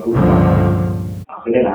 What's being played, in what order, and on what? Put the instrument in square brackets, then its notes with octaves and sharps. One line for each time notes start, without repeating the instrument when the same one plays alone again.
[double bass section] C#2 G2 A#2 D3 F3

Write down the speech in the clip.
rusak, akhirnya